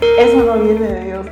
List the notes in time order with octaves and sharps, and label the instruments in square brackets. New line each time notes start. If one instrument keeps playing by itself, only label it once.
[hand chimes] A#4